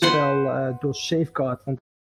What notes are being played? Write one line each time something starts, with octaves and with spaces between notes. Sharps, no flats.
B4 C5 F#5 C6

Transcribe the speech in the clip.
spel door Safeguard, want